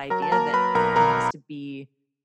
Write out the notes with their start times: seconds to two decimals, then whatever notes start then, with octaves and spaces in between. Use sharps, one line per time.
0.10 F#3 A#4 A#5
0.22 A5
0.32 A#3 A#4 A#5
0.53 F#3 B4 B5
0.75 B1 A#4 A#5
0.96 B1 A#4 A#5